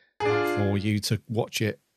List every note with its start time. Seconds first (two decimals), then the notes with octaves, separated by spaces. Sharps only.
0.20 G#4
0.25 D4
0.30 F4